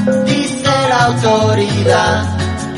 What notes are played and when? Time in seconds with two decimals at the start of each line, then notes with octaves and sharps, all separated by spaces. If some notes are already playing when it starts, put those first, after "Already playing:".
0.07 C5
0.66 E6
0.85 A5
1.26 A5
1.86 B4